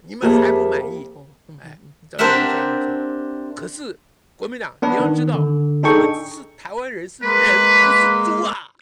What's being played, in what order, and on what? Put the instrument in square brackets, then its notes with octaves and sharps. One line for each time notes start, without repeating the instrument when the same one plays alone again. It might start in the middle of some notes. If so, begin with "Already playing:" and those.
[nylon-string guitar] F2 A#3 G4 G#4 E5 A5
[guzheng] C4 D4 G4 A#4 E5 F#5
[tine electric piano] B3 D4 B4
D#3
D3
D4 D#4 G#4 A4 G5 C#6
[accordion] G#3 A#3 [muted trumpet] B4